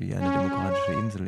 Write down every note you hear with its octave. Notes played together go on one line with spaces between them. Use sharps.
C#4
C#5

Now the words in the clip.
wie eine demokratische Insel